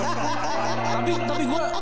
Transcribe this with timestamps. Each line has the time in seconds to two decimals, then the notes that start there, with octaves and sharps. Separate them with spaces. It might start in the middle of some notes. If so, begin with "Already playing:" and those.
Already playing: A#2 G3
0.20 D4
0.49 A#2 G3 E4
0.78 F4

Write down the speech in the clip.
tapi tapi gue